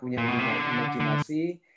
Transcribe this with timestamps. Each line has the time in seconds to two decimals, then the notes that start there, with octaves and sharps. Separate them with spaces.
0.18 A#2
0.28 B2
0.39 C3
0.49 D3
1.00 D3